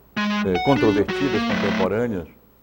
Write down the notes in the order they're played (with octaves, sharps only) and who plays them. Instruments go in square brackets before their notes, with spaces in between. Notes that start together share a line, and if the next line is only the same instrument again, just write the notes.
[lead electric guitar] G#3
F#5
D4
F#3 F#4
A#3
F#3 A3